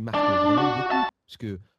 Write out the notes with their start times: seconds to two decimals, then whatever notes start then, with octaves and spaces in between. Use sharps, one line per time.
0.15 D4
0.58 F#4
0.92 A5